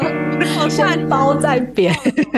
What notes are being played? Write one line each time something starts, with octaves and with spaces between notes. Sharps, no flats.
D#3 F#3 A#3 D4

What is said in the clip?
我先包在边，